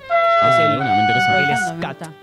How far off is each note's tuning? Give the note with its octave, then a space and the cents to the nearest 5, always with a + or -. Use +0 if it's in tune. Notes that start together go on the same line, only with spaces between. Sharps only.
E5 +40
F#5 -10